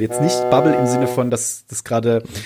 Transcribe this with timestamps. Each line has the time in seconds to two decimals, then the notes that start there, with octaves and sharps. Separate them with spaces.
0.10 B2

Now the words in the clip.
Jetzt nicht Bubble im Sinne von, dass das gerade